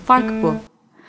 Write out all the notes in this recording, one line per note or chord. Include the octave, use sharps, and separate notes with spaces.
A3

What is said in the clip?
Fark bu.